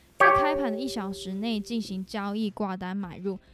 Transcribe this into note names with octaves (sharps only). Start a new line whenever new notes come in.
G4 C#5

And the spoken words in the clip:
在开盘的一小时内进行交易挂单买入。